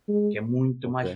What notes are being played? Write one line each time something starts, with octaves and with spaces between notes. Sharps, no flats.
G#3